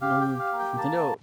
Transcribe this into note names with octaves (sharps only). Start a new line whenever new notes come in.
G4 F5
G5
G4
F5
A#3
G5
A#3 A5